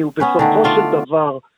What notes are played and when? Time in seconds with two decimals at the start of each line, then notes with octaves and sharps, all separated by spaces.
0.20 B3 C#4 B4
0.39 D3 D#3 A3
0.64 A3 F4 D5 F5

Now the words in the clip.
הוא בסופו של דבר